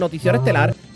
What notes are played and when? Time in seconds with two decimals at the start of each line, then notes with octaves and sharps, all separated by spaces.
0.22 B2
0.40 C3
0.48 B2
0.55 A#2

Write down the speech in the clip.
noticiero estelar